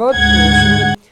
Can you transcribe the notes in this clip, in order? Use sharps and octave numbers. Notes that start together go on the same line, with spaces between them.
D2 G#2 F#5 G#6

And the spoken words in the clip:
var. Şimdi